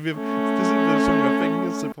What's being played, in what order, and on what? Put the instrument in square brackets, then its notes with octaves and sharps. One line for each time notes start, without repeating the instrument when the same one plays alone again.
[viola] A3 C#4